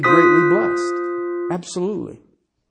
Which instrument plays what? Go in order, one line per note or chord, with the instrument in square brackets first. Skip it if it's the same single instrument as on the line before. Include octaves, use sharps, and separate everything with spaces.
[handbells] F4 C5 D#6 F#6 B6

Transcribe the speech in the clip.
greatly blessed. Absolutely.